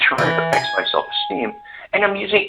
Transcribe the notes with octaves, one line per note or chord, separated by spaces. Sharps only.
E3
G#5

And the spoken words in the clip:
turn affects my self esteem, and I'm using